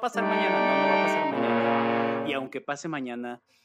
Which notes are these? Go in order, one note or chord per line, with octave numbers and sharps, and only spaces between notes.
G3 A3 D4 D#4 D5 G5
A#2 C#3 G3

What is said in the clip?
pasar mañana. No, no va a pasar mañana. Y aunque pase mañana,